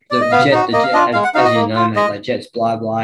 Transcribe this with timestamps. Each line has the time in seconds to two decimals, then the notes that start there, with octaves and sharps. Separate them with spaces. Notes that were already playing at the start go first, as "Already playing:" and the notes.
0.11 D5
0.21 D#5
0.31 B3 F5
0.52 D#4 F#4
0.73 A#3 D#5
0.83 F5
0.93 D4 F4 D#5
1.13 G#3 F5
1.24 F#5
1.35 D#4 F#4 F5
1.45 D#5
1.54 A#3
1.76 F4
1.96 G#3 D#5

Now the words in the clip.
The, the Jet, the Jet, as, as you know, mate, like Jetts, blah blah.